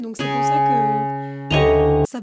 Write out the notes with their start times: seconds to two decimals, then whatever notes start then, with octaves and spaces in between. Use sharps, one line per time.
0.19 C#3 G#4
1.50 D2 E4 G4 C#5 D#5 A#5